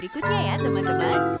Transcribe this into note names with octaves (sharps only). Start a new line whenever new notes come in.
G#2 D3 A#3 B5 A6
C#4 G4 A4
F#4 F#5 E6 A6
F4 B4 G#5
E4 F5 D#6 F6 G6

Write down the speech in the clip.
berikutnya ya teman-teman.